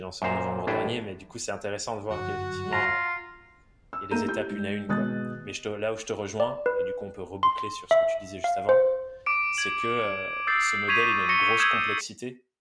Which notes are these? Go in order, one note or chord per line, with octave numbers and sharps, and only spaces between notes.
F#2 A#2 C5 A#5
A1 A2 D4 G#4 E5 G5
G1 F#2 F#3 F#4 F#5
F4 A#5
E6
A3 A#3 D#4 A#5 G6 D#7
E4 G4 G6
G#2
G#1 B2 G#3 D#6 F#6 A6
D5
B4
C6
E5
F5
C5
D6 D7
G#6 F#7
D#6 E6 G6 A6 C7 D7
C#6 G#6 B6 D#7 F7
C#6 A#6 C#7 E7 G7
D#6 E6 G6 G#6 D#7 E7